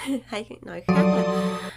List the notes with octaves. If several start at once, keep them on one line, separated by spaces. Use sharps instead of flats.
F3 F#3 A4 D5 C6 D#6